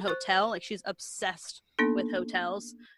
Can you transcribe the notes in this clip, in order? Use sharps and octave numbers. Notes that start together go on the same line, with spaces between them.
C5 C#6 F#6
A#3 B3 D4 D#4 A4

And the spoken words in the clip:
hotel. Like she's obsessed with hotels.